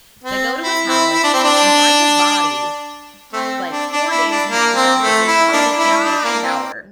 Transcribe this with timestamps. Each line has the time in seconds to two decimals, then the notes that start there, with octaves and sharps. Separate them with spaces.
0.24 C4
0.63 E4
0.88 C4 E4
1.14 E4
1.23 D4
1.34 C4
1.44 D4
3.33 A3 C4
3.72 D4
3.92 D4
4.11 E4
4.30 D4
4.50 A#3
4.76 C4
5.02 A3
5.27 E4
5.53 A#3 D4
5.79 E4
6.05 D4
6.24 A#3
6.44 C4